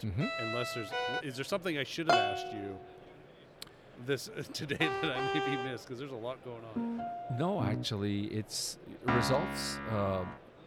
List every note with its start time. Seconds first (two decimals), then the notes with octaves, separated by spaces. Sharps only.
0.20 E5
0.91 B4 F#5
2.09 F#4 F5
4.80 G4
5.15 G4
6.76 A#3
6.98 F5
7.59 B1
9.08 C#2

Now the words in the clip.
Mm-hmm. Unless there's, is there something I should have asked you this today that I maybe missed? Because there's a lot going on. No, actually, it's results. Uh,